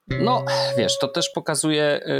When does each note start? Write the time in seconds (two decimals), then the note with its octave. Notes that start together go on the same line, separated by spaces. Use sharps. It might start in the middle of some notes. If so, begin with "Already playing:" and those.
0.11 C3 C#5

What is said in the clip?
No, wiesz, to też pokazuje,